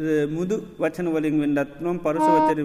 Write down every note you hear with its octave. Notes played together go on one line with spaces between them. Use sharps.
D#4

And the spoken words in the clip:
මුදු වචන වලින් වෙන්ඩත් නොම් පරස වචන